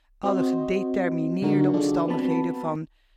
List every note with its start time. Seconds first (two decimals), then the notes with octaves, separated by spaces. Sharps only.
0.23 C4 F#4 C5 D#5
1.42 D3 F#3 D4 D#4 F#4 A#4
1.74 D4 F4 F#4 G#4 A4 D5
2.08 B3 C4 F#4 A5 B5